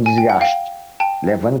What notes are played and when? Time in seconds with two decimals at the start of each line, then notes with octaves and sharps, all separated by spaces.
0.06 G#5
0.18 G5
0.29 F#5
0.41 F5 G5
1.00 G5 A5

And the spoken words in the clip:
desgaste, levando em